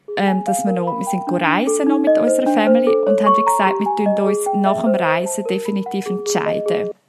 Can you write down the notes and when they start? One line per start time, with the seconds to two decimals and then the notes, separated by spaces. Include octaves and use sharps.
0.08 G#4
0.27 G#5
0.47 F5
0.67 A#4
0.87 B5
1.07 G5
1.27 D4
1.47 D4
1.67 A4
1.86 D#4
2.07 D#5
2.27 C5
2.46 D4
2.67 C5
2.87 A4
3.07 C#5
3.26 C#6
3.47 A#5
3.67 G4
3.86 G#5
4.06 D#5
4.26 G#4
4.46 G5
4.66 E5
4.86 C5
5.07 C5
5.26 A5
5.45 A#4
5.65 B5
5.86 F#5
6.06 G#4
6.26 G#4
6.46 D#5
6.66 G#4